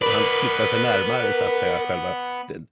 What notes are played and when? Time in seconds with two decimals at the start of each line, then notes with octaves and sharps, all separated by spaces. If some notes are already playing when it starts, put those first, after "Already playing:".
0.02 B3 A#4 B4 D5 B5